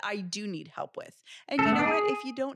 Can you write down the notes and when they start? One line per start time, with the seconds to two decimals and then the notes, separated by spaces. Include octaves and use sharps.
1.59 A4
1.66 A3
1.72 B3
1.79 D4
1.86 G#4